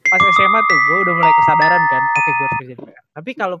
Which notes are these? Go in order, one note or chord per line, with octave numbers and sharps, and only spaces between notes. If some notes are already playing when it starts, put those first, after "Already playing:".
C7
D6
D#6
B6
A#5
A6
D#7